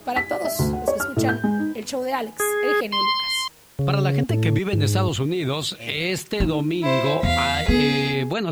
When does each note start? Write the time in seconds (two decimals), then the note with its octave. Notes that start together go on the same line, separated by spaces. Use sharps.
0.16 B6
0.31 D5
0.44 E5
0.59 D2
0.73 F#5
0.88 C#5
1.00 F6
1.16 A2
1.29 G6
1.43 G#3
1.59 D#4
2.40 G#4
2.92 C6
3.79 C#3
4.29 A2
4.73 G#2
6.40 D#4
6.83 E4 C5
7.23 E2 F5 B6
7.68 B3 G#4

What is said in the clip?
para todos los que escuchan el show de Alex, el genio Lucas. Para la gente que vive en Estados Unidos, este domingo, eh, bueno,